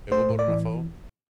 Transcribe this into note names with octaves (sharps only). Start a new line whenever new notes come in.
A3 C5
A2
D5
E3